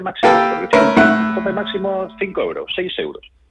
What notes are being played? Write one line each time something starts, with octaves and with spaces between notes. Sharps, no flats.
A#3 G4 A4 B4 G5
A3 C#4 A#4 B4
A2 A3 F#5